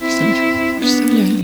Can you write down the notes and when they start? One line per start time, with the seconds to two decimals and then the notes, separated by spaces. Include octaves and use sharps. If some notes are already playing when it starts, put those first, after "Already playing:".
Already playing: C4 E4
0.80 B3 D4